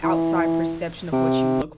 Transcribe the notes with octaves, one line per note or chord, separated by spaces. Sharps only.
E3
C3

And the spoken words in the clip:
outside perception of what you look